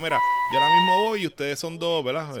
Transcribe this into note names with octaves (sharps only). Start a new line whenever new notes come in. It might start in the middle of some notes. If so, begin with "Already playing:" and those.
B5
A#5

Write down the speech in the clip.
Mira, yo ahora mismo voy y ustedes son dos, ¿verdad?